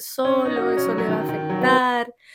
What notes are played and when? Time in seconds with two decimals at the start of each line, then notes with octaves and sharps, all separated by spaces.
0.25 C#4
0.45 D#4
0.56 F#4
0.67 D#4
0.77 C#4
0.87 F#3
0.98 F#3
1.08 D#3
1.29 D#3
1.50 F#3
1.61 B3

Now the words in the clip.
solo, eso le va a afectar,